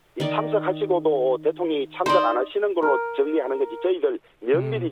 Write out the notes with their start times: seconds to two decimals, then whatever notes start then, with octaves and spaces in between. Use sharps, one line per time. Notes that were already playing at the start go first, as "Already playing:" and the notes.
0.20 D#3 D5
2.06 D#4 C5 D5
2.82 A#4